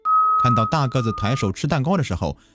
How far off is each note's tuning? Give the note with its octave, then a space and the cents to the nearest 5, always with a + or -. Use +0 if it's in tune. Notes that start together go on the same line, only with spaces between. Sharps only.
D#6 +40
D#6 -30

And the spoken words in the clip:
看到大个子抬手吃蛋糕的时候，